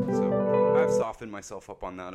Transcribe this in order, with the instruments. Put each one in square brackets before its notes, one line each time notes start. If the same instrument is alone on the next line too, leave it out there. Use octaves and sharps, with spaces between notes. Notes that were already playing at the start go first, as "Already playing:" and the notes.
Already playing: [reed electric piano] B2 G3 B3 B4
G4
A4
D5
B4
A4
B4
A4